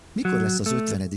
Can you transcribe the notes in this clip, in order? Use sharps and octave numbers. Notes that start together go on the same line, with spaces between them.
F#3
A3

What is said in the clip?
mikor lesz az 50.